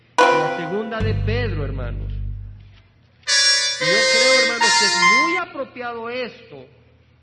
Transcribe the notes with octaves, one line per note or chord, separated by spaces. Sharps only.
C4 F4 B4
G1
B4 C#5 D5
D#4 C5
F4 A#5
C6